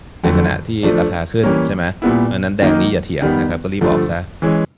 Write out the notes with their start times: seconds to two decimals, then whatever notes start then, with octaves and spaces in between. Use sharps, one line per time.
0.24 F2 D3 F#3 A3
0.83 F3 A3 D4
1.43 E3 G3 A#3 C#4
2.02 A#2 G3 B3 E4
2.62 D#3 F#3 A#3 D#4
3.22 D#3 G3 B3
3.81 G2 D3 F3 A3
4.42 E3 G#3 C#4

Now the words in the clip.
ในขณะที่ราคาขึ้นใช่ไหมเพราะฉะนั้นแดงนี้อย่าเถียงนะครับ ก็รีบออกซะ